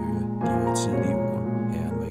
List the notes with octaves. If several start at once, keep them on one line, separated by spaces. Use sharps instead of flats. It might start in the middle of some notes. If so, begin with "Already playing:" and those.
Already playing: A#2 G#3 A#5
A#2 F3 A#3 G#5
A#5
B2 G#3 C#5
A#2 G#3
A#4